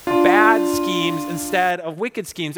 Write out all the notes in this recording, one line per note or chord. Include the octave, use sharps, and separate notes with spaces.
D4 F4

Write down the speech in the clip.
bad schemes instead of wicked schemes.